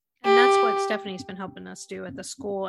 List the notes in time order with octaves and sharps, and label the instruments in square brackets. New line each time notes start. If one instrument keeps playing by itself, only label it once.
[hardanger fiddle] G4